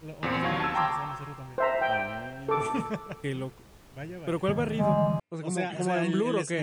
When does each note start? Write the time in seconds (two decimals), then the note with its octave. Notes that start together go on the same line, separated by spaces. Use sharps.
0.23 E2 A#2 C4 C#7
0.43 D#2 F#3 F5 C#6 G#6
0.60 A5 E6
0.75 G5 A#5 C6 D6
1.58 C5 E5 A#5
1.82 G5
2.49 A4 D6
4.49 D#3 A#3
4.79 D3 E3 G3 G#3